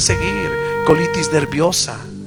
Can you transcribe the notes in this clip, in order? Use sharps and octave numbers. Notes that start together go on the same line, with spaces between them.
A#4